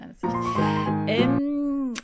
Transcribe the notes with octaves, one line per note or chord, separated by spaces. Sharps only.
A#2 F3 A#5
C6
C#6
G#2 D#3 G#5 C6
A#5
C6
G#2 D#3 G#5
A#2 F3